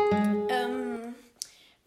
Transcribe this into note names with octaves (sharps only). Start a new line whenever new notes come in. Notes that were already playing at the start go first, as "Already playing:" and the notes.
Already playing: G#4
G#3